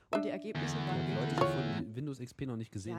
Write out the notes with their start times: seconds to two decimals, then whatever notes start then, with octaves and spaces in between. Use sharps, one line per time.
0.13 D4 E5
0.55 E2 D3
1.38 F4 C#5